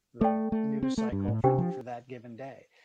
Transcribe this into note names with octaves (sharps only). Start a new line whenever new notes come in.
A3 A4 D5 G5
A3
C4
A3
G2
A2
C3 D4 G4 C5 G5
F3